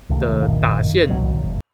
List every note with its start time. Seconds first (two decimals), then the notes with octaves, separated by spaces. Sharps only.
0.09 C#2 C3 D#3 A3
0.40 F#1 G2 A#2 D#3
1.09 C2 B2 D#3 F#3
1.42 F#1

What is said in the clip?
的打线